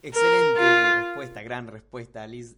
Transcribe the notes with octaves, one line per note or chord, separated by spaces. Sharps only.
A#4
F4